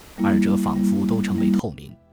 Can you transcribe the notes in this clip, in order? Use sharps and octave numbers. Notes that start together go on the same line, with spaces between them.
G3 A#3 E4
G3 A#3 E4
G3 A#3 E4